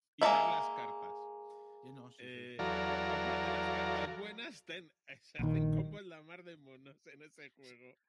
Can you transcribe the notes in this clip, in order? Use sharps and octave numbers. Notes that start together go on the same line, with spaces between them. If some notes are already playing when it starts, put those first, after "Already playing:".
G#3 A#3 D#4 E4 E5
E2 F#3 A4 D5 F5 A#5
A#1 D#3